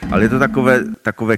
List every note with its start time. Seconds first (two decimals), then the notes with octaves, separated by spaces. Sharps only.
0.02 C#4
0.09 G#3
0.16 A3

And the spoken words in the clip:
ale je to takové, takové